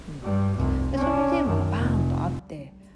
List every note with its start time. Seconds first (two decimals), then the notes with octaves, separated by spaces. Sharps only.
0.22 G2 G3
0.57 F1 C2
0.96 C#4 D4
1.46 F#2 D#3
1.77 F1